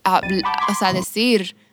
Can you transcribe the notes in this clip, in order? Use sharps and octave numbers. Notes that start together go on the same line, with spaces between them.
A#1 F#2 G3 A6 D#7
F#5 A5 B5 D6 G6
B5 C6 D6 G#6 B6
F2 A2 C#3 E3 F3 A3